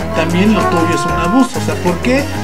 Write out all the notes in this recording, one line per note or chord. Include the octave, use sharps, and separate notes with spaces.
A3 E4
C#3
C#3 E4
A3 F4
F#4
E3 F4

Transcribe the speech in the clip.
También lo tuyo es un abuso, o sea, ¿por qué?